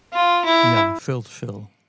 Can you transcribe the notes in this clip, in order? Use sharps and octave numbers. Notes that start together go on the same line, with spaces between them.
F4
E4